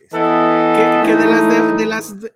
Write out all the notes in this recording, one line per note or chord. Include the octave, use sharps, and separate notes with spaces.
E3 B3 E4 A4 D#5
A2 E3 A3 D#4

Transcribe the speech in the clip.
Este, que, de las, de, las